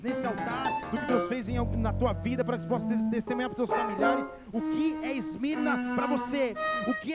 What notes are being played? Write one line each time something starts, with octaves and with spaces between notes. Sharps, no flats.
C4
G3
E3
D2
A5
D#2
D4
F3
F#1
E3
A3
G#4
G#4 A4 D#5 A5
C#4 F#4 G#4 C5 F5
D#4
B3
D#5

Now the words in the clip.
nesse altar, do que Deus fez em na tua vida, para que você possa tes- testemunhar para os teus familiares o que é Esmirna para você, o que